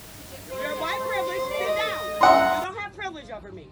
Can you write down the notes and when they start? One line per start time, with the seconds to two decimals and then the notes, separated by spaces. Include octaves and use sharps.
0.51 C5
1.51 D5
1.66 D#5
2.21 E5 F#5 A#5 C6